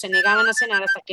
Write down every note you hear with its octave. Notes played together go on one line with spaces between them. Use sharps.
A6
G6
F6
G6
A6
G6
G6